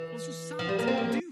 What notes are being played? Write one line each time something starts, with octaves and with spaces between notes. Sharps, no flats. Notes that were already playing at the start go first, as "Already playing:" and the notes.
Already playing: E3
F3
G3
A#3
C4
A#3